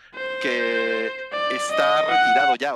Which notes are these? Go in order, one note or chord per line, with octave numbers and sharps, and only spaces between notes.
C5
D5
D#5
F#5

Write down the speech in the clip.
que está retirado ya.